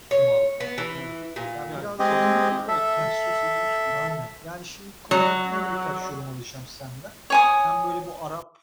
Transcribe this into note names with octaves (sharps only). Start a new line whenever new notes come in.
C#5
B3
E3
A#2
G#3 C4 G4 G#4 D#5
A4 E5
F#3
C#5 G#5 D#6